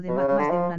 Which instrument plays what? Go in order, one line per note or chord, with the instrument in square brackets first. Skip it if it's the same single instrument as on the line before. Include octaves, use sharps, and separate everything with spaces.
[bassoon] B2
C#3
C#3
D3
F3